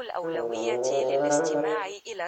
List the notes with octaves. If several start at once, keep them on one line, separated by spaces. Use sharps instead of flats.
E3
A#2
A#2
A2
A#2
B2
C3
C#3
C3
C#3
D3
D3
E3
D#3
D3
D#3